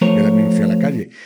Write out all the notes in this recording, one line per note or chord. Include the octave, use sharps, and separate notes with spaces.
F3 A3 A#4 C5 C#5